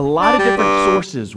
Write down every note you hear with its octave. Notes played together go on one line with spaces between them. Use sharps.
D4
G3
G2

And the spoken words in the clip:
lot of different sources